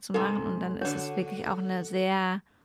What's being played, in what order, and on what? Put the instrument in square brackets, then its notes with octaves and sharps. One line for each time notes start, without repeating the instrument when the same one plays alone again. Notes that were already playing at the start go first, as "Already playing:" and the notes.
[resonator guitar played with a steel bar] G#2 C3 [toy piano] A4
[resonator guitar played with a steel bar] D3 F#4 [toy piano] C#5